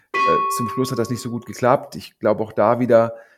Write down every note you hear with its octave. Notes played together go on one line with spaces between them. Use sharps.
G4 C#6 B6 D#7